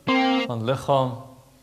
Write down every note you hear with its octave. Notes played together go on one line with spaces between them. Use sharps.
A#3 C4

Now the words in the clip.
van liggaam